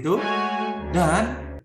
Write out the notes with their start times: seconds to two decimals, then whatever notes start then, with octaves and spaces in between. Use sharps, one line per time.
0.16 G#3 A3 F#4 C#5 G#5
0.79 D2 C#3